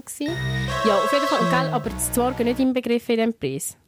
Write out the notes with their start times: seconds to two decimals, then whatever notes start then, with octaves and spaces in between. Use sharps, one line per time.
0.26 C2 A#6
0.68 C5 C#5 E5
1.84 B1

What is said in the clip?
Gewesen. Ja, auf jeden Fall. Und, gell, aber das Zorgen nicht inbegriffen in diesem Preis.